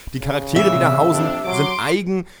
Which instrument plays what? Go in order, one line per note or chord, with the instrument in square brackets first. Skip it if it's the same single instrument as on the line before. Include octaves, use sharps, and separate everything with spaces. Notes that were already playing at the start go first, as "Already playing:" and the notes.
[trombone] C#3
[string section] A#2 E3 G#3 [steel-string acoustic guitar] E5
[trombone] F2 [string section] C3 D4
[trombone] F#3 [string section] C6 D6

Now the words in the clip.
Die Charaktere, die Mhm. da hausen, sind eigen